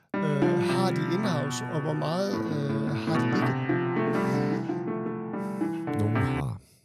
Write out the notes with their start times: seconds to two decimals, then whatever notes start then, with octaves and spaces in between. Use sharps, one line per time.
0.14 G3
0.42 F3
0.69 C3
1.23 B2
2.33 A2
2.50 A2
2.69 A2
2.87 A2
3.07 A2
3.15 B2
3.32 D3
3.42 C3
3.69 F3
3.96 A3
4.07 A3
4.15 G3
4.24 C3
4.33 D3
4.52 E3
4.69 F3
4.87 A3
5.06 A3
5.33 G3
5.61 E3
5.87 D3
6.15 C3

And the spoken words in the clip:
øh, har de in-house, og hvor meget øh, har de ikke? Nogen har